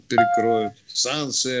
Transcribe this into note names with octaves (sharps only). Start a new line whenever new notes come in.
F5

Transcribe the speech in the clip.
перекроют, санкции